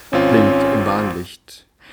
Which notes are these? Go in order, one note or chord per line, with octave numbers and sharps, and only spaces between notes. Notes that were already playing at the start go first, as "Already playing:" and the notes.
G#1 C4 C#4 F4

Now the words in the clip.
blinkt im Warnlicht.